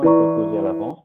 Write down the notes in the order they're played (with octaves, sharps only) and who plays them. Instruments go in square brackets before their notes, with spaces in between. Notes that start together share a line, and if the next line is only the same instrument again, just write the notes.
[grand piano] E3 [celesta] E4 B4 D5 A#5 C#6